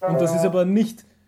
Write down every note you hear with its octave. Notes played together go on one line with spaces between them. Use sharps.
F#3
C3
E3